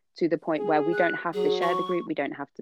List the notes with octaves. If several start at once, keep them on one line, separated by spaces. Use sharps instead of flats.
G#4
F#6
F#3 G#4
C#6